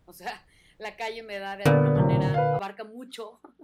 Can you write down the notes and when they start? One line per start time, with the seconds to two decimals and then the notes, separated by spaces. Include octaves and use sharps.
1.65 A#2 D3 B3 B4
1.96 B1 A2 C3
2.34 B4 F5